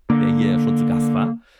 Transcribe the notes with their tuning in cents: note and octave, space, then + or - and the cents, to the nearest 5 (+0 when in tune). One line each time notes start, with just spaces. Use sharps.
D3 +0 A#3 +0